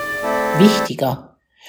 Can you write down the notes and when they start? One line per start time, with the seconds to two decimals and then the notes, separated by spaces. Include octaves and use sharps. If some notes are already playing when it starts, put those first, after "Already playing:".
Already playing: D5
0.23 A3 C4 E4 A4